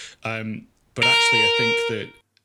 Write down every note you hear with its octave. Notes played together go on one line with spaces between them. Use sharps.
A#4